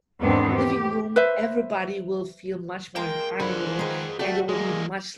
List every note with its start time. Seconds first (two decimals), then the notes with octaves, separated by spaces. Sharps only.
0.21 E2 G#2 D#3 B3 C4 D4
0.56 G4
1.16 B4 C5 E5
2.96 G#3 A#3 F4 G5
3.40 D3 F3 G#4 F#5 B5
3.79 D#3 G#3 D#4 B4
4.19 A3 F#4 G4 A4 D5
4.49 G#3 A#3 G#4